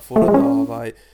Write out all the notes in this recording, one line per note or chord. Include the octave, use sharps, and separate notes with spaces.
A3
F3
G#3
C#4